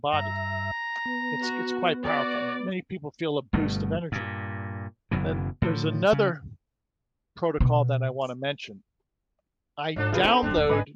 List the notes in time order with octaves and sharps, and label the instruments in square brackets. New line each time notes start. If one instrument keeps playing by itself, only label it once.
[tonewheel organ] G2 E5 [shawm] A#5
[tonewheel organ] B3
[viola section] F#4
[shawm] F#4 [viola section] D5
[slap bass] G1 G2 B2 A3
G2 A#2
F#1 F#2 B2 E3
A2 D3 F3
C#3
[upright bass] B2
[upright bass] G#2 [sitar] F3 D4 A4
[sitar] A2 A3 [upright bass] C#3 [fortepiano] F4 G#4 B4
[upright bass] B3 [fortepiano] C4 A4 C5 [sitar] D#4
[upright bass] F1 E3 [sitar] D3 D4
[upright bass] D#1 A#3
[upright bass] G1 G#2 [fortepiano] B4 D#5 G#5